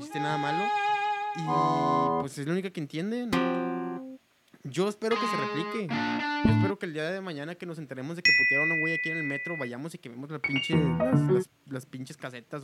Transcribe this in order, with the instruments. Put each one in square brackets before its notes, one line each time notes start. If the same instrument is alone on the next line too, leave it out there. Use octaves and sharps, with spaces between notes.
[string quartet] G#4
[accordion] E2 B3 C6
[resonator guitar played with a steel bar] F3 F#3 G4 [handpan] C4
[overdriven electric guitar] G#4 C6
A#3 D4
D4
[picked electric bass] A2 A3
[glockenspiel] B6 D#7
[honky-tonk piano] C#7
F7
E2
D#5
D3
F#3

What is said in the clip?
hiciste nada malo. Y pues es la única que entienden. Yo espero que se replique. Yo espero que el día de mañana que nos enteremos de que putearon a un güey aquí en el metro, vayamos y quememos la pinche, las, las, las pinches casetas